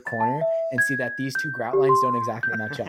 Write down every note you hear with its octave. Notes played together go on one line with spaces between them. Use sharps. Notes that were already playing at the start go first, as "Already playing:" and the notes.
A6
A5
E5
G#6
G6
G4
C6
G6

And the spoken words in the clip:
corner and see that these two grout lines don't exactly match up.